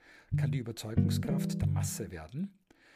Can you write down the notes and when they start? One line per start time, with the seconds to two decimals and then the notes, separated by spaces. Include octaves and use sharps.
0.31 G2 D3
0.96 G2 D3 F#3 A#3
1.24 A#3
1.29 E3 G3
1.61 G2 D3